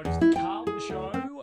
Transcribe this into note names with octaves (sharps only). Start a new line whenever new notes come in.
E2
E4
G5
G#4
D2
C4